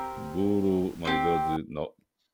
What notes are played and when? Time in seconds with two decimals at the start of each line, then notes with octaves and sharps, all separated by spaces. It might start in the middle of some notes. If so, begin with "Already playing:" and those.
Already playing: C4 G4 A#4
1.05 C4 G4